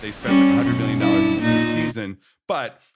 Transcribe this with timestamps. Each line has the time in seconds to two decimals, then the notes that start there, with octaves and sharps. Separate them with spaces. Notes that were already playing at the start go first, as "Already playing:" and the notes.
0.23 G3 C#4
0.63 F#2 B2 C#4
0.97 G2 E4
1.42 A#2 D#4